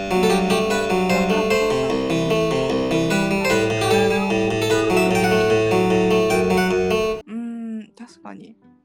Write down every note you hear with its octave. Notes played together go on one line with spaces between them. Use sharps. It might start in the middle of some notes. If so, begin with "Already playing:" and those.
Already playing: G2
F#3
A4
G2 G4
A3 G4
G2 B4
F#3
G2 C5
A3
A3 C5
C3
C2
E3
A3
C3
C2
E3
G3 B4
G3
C5
A2 B4
A2
G4
G3 A4
G3
A2
A2
A4
A2 B4
F#3
E5
A2 G5
F#5
A3
A2
F#3
A2
A3
F#2 G5
F#3
F#5
F#2
A3